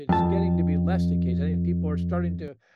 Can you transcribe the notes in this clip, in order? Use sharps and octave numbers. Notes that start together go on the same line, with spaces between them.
F2 A5